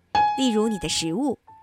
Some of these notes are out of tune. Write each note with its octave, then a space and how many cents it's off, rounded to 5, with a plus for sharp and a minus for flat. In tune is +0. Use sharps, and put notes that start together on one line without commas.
G#5 +10